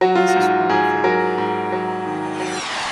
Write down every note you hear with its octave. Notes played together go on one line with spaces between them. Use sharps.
F#3 F#4
F4
F#4
G#2
G#2 G#4
F#3 A#4
G#2
F#3
D#3
F#3